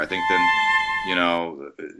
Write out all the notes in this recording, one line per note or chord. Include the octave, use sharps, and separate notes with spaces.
A5 C6